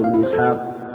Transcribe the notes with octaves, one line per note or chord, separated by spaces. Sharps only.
F5
E4
C5
A4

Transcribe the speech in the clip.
بن إسحاق